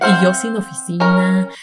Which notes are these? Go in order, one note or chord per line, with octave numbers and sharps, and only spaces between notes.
C4 C5 F5 F#5
C#4 A#4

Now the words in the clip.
Y yo sin oficina,